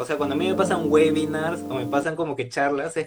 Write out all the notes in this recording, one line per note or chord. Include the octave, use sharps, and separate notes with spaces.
G2
A3
F3
E4
G2
A3